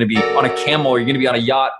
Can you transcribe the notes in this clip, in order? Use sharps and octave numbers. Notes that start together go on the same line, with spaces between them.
C#4 F#4 A4 A#4 D5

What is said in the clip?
to be on a camel? Are you going to be on a yacht?